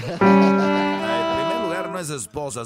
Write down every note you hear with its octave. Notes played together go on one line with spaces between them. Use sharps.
G3 C#4
D4
E4